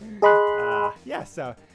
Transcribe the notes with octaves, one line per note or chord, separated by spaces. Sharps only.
G#4 D#5 B5 C6 F#6